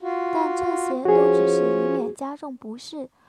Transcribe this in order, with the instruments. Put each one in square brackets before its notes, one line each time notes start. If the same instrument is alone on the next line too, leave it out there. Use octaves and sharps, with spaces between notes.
[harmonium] F4 F#4
[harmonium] F3 C#4 C#5 [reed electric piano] F#4 G#4